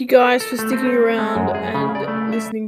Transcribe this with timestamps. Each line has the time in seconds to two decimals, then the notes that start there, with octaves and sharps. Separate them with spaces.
0.20 A#4
0.40 A4
0.59 A3
0.73 C4
0.87 C4
1.19 G#3
1.35 F#2
1.55 G#4
1.74 C#3
1.95 D5
2.08 A3
2.32 E5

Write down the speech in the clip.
you guys for sticking around and listening